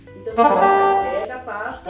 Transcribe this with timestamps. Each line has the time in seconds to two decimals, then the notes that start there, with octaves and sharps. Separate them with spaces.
0.38 A#3
0.43 D4
0.49 G3
0.55 F#3
0.61 G4